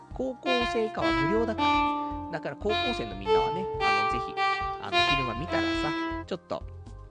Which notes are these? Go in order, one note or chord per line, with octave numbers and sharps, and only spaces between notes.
F4
E4
D4
F4
A4
G4
G4
F4
E4